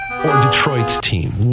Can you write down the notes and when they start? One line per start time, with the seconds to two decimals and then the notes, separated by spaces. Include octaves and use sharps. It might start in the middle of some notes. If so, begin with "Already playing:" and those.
Already playing: G5
0.10 B3
0.19 G4
0.27 D4 G#4
0.44 B3
0.60 B3
0.77 F4